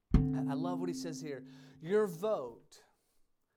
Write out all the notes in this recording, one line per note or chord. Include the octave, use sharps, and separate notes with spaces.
D3 C4